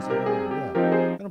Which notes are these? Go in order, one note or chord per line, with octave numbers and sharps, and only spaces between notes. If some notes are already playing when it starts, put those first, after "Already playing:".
Already playing: C3 G3 C4 D#4
G4 A#4
G#4
G4
F3 C4 D#4 G4 A#4
G#4 C5